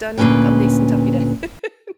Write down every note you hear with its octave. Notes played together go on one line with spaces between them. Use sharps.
D2 A#2 G#3 C#4 B4 G5